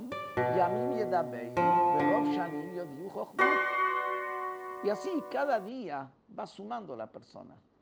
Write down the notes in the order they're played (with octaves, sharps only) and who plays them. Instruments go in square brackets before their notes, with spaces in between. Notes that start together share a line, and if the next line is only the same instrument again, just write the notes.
[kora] D5
B2
F3
D3
[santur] F#4 B4 D5 C6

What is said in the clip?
Yamim Yedabeiru, Verov Shanim Yodiu Y así cada día va sumando la persona.